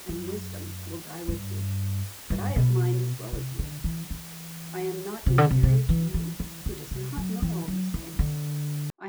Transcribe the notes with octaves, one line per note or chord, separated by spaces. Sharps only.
F#2
G2
G2
B2
C3
D3
E3
E3
C3
D3
C3
C3
E3
E3
E3
D3
C3
F#3
E3
F#3
E3
D3